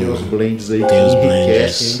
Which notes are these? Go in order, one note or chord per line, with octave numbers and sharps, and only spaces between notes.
G#4 C5 G5